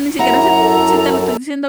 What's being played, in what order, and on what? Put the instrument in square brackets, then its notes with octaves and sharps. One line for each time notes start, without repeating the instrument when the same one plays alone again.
[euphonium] F#2 [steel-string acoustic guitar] E4 F#5 [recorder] A#5
[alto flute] A4